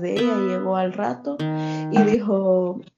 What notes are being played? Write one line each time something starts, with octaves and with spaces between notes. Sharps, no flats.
B3 E5
D#3
G#3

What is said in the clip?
de ella y llegó al rato y dijo,